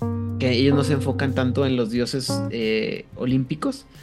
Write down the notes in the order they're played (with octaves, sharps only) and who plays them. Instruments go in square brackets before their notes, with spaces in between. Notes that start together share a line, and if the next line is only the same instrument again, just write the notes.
[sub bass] G2 [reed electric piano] A#3
[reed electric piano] B3 C4 A#4
[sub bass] A2 [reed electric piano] G3 C#4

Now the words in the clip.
que ellos no se enfocan tanto en los dioses eh, olímpicos,